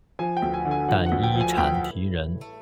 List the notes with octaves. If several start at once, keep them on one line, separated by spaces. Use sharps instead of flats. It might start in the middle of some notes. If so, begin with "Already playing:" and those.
F3 G#5
G5
D2
G#5
D3
G#5
F3 F#5
F#5
D2
G5
F3
G#5
D2 G5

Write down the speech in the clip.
但依产提人，